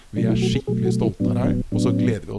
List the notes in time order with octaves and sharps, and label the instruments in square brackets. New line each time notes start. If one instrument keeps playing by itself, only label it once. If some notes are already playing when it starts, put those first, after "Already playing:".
[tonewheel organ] B2 F#3 A3 D4
E4
F#4
G#4
B2 F#3 A3 G#4
F#4
E4
A2 F#3 B3 D4
D4
A2 F#3 B3 D4
C#4
D4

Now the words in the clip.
Vi er skikkelig stolte av deg, og så gleder vi